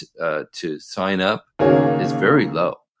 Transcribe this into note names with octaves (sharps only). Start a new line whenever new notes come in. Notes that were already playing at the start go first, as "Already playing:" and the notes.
D#2 C#3 A#3 F#4 G#4 C#5